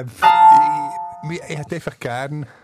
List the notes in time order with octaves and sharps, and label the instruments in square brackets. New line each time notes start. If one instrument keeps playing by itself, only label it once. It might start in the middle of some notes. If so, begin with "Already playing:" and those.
[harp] F5 A5 A#5 D#6 F#6